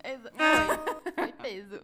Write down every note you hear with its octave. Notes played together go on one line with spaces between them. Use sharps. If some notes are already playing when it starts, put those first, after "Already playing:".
D#4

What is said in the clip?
Exa- Foi, foi peso.